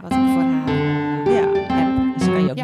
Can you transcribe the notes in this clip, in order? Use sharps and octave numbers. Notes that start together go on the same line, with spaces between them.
C4
D3
G4
D5
C4
F#3